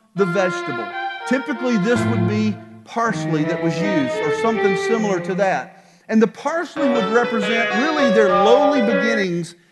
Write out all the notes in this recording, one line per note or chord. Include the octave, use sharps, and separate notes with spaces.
F4
G5
A#4
F4
A2 F3
D#3
E3
D#4
A4
G4
F3
F#2
A4
B4
G#3
F#4
C#5
G3
B4
C#4